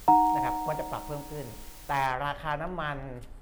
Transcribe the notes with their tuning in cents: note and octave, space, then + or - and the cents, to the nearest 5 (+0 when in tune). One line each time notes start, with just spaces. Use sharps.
D#4 +0 F#5 -15 A#5 +0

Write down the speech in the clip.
นะครับควรจะปรับเพิ่มขึ้นแต่ราคาน้ำมัน